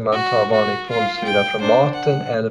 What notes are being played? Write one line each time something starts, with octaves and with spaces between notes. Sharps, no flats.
F#4
F#4
F4 F5
G5
D4 C5
F#5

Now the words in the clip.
man tar vanlig folsyra från maten eller